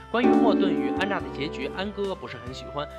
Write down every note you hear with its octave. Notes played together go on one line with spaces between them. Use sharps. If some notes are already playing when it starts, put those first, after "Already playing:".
A3 C#4 D4 F#4 G5